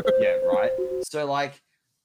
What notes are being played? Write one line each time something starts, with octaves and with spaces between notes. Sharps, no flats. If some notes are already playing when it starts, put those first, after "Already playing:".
C5
C5
F#4